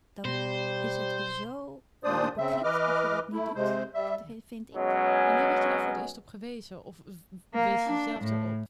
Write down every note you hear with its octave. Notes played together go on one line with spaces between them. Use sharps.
B2 G3 C5
D#2 A#2 D4 C5 D5 D#6
C#3 C4 E5
E3 B4 D#5 D6 F6
A3 E4
C3 G#3 C5
G3 E5
B2 F#3 G#3 C#4
A#3
D4
A2